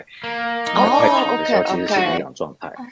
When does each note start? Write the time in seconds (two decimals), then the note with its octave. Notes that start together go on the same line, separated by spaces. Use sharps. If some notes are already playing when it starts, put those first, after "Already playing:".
0.23 A#3
0.67 D#4
1.11 D#4
1.88 G4
1.98 F#4